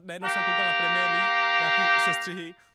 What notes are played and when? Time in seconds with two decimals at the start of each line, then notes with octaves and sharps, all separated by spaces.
0.24 A#3 G4 F5 A#5